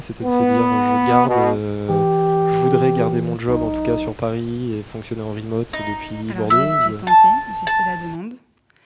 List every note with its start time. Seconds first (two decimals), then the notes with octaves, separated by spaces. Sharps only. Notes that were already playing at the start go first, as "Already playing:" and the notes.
0.23 B3
1.27 B2
1.90 E3 G4
3.48 B1 D#4
5.73 D#4
6.50 E5
7.07 A5
7.67 A5